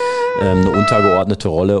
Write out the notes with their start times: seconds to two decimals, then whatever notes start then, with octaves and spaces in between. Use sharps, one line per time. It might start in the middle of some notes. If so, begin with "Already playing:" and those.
Already playing: B4
0.41 A#4
0.74 E5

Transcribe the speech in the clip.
ähm, eine untergeordnete Rolle.